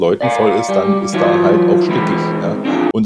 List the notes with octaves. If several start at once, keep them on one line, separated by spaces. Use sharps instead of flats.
D5 F5 G#5
G3
E3 F#3 E4 F4 C#5
E3 G#3 C4 B5
C4 D4 F4 G#4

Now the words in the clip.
Leuten voll ist, dann ist da halt auch stickig, ja. Und